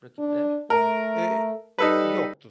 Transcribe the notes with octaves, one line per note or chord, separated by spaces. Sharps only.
D4
A3 A#4
G3 D#4 A4 B4